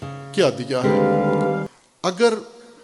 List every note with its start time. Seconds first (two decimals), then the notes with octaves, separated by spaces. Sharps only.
0.02 C#3
0.83 D#2 D3 G3 G#3 C4 G4 B4 F5